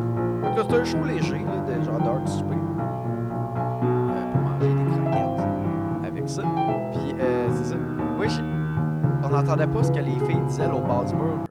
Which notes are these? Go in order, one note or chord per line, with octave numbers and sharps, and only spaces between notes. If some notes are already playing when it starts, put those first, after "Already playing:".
Already playing: A#1 A#2 E3
A#1
E1 G5
E2
D#3
G1
G2
D#3
G1 G5
G2
E3
B1
A#2
B1
B1 G#5
B2
B1
C#2
C#3
E3
E5
G#1 G5
G2
E3
D#2
C#3
E3 G#5
G5
E1 E5
E2
B2
D#2
D#3
D#2
D#2
D#3
D#2
C#2
C#3
E3
C#2 B4
B2
G#4
C#2
G#1 G#4
G2
E3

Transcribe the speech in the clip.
C'est un show léger, là, de genre d'heure du souper. euh, pour manger des croquettes avec ça. Puis euh, c'est ça. Moi, on n'entendait pas ce que les filles disaient l'autre bord du mur.